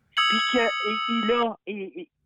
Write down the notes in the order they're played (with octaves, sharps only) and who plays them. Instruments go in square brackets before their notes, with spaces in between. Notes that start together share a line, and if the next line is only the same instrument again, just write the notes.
[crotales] D#6 E6 G#6 C#7 F#7